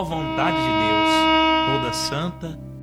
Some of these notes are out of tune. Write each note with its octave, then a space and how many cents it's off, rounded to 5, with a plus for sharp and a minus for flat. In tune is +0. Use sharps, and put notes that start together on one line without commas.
D#4 +40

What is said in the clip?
oh, vontade de Deus, toda santa,